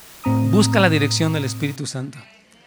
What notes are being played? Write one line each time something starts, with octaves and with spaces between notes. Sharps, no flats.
A2 C4 A#5 D#6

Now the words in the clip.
Busca la dirección del Espíritu Santo.